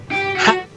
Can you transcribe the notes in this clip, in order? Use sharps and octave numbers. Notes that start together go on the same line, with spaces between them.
G4
F#4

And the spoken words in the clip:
はい。